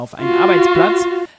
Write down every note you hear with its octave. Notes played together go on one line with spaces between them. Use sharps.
F4 F#4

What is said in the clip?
auf einen Arbeitsplatz?